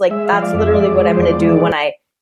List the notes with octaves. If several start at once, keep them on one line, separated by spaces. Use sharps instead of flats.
G#3 E5
F3 F5
D5
F2 E5
G#3 D5
F3 D5
C5
E2 D5
G#3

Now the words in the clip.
Like that's literally what I'm going to do when I,